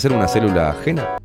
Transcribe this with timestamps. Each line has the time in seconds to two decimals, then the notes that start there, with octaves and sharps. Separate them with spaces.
0.09 B2 F#3 C#4 G#5
0.32 C#4 D#4 G#4
0.47 F#2 C#3 G#4
0.72 C6
0.96 C#4 E4 F#4 G4 B4 C#5